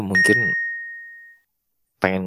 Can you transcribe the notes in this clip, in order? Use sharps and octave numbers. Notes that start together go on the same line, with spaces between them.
A#6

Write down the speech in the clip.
mungkin pengen